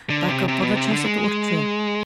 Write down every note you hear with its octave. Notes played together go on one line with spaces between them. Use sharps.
D3
C3
C3
B2
C3
D3
G#3